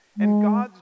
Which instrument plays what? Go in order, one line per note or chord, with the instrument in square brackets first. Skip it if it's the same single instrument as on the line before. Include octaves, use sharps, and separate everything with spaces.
[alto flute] G#3